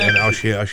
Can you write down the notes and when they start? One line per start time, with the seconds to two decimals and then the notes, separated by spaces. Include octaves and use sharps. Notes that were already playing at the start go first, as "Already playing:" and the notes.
0.01 D7
0.09 G6
0.16 D7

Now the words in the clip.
en als, je, als